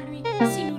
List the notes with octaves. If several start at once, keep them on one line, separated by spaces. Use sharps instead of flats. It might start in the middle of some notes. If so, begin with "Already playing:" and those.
A#4
G#4
A#3 G4 A#4